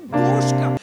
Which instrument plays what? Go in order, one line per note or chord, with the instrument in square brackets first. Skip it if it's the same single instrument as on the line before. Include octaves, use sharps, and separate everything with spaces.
[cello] C3 [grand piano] A#3 D4